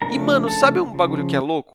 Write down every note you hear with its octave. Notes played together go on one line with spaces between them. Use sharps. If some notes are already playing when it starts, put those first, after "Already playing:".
C#3 F3 A3 D4 A#4 A#5
A4 A5
C#3 F3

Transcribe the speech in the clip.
E, mano, sabe um bagulho que é louco?